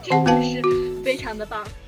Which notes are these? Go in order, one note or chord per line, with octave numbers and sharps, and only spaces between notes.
D#3 C4 F#5 A5
B3 F#4 B4 F5 G5 A5
F#4